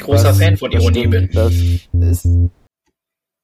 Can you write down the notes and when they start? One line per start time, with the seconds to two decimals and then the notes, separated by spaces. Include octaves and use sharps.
0.12 G2
0.73 F2
1.04 F#2
1.33 F2
1.94 F2
2.25 F2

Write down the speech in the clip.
großer das, Fan von Ironie stimmt, bin. Das ist